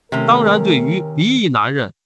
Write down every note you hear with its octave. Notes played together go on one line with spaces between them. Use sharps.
C3 D#3 A3 C#4 A#4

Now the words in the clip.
当然，对于离异男人。